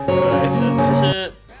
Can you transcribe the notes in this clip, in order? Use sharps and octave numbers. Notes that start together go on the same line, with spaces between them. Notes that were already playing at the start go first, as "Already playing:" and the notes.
Already playing: C#3
F#3 C#5
C#3
A#3
C#3